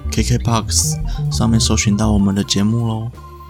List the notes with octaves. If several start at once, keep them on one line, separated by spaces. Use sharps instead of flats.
D2
B1
G#2
E2
D#3
E1
D3
D2
B2
D#2
A#2
C#2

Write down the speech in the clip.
KKBOX 上面搜寻到我们的节目喽。